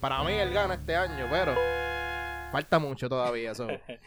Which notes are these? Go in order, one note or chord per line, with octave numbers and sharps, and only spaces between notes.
C#2 G#2 D3 B3
F4 F#5 G#5
B4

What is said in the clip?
Para mí él gana este año, pero falta mucho todavía eso.